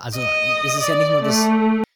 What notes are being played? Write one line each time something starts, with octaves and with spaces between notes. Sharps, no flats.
D#5
D5
A3